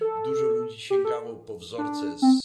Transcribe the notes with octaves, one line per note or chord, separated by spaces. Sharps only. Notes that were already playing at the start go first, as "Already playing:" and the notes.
A4
G4
A4
D4
C4